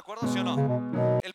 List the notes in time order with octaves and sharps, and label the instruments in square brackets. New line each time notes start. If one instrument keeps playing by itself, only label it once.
[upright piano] B2 G#3 B3
[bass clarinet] C#3
B2
[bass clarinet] B2 [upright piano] D#3 F#3 A#3 D#4